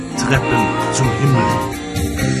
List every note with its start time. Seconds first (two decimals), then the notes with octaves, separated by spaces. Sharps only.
0.12 A#2 G3 A#3
0.42 F3 C4 D#4 G4 A#4
0.73 C3 F3 D#4 A#4
1.03 D#3 A#3 G4
1.33 A#2 F3 D#4 A#4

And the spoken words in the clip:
Treppen zum Himmel.